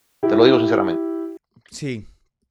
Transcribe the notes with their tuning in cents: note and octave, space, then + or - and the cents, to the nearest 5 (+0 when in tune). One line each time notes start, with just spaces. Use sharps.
E4 +0 G4 -10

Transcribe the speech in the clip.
Te lo digo sinceramente. Sí.